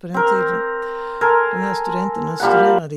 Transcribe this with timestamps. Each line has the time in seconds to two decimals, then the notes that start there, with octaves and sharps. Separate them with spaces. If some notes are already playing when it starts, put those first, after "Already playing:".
0.14 C4 A#4
1.21 A4 A#4 G#5 C6
2.40 F3 G3 A#3 F#5